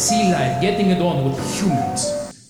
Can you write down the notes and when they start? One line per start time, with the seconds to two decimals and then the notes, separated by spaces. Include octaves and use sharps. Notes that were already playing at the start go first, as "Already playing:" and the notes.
Already playing: F1 F2 D3 F#3 D4
0.09 F5
1.37 G#1 G#2 F#3 B3 D4
1.70 F5
1.80 F#5
2.03 D5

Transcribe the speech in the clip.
sea life getting it on with humans.